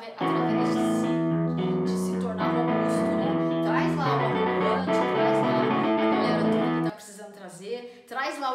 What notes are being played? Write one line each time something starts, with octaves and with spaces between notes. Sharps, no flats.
E3 C#4 F#4
B3
A2
B3
E3 B3
E3
E2
F#3
F#2
F#2
E3 B3 E4
A2 B3 E4
F#2
E3
E3
E2
C#3 A4 C#5
F#4 B4
F#2 A4
F#4 B4
F#2 A4 C#5
F#2 E4 A4
F#4 B4
C#2 E4 A4
B2 B3 E4
A4
A2 C#4 F#4
E4 A4
A2 E4 A4
C#4 F#4
E2 B3
A3
E3
B3